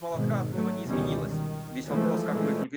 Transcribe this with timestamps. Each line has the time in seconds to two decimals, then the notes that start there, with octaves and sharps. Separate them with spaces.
0.12 G#1 G#2 B2
0.50 F#3 A3
0.87 G1 C#2 B2 D#3 G3 C#4
1.24 D#3
1.86 E3 F3 G#3 A3
2.30 A#2 E3 F3 G#3 A3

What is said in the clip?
молотка от этого не изменилась. Весь вопрос, как мы их только